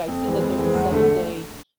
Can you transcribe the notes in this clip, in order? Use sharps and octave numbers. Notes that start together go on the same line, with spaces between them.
F2
E3 G#3 C4
F2
E3 G#3 C4
E2
D3 A3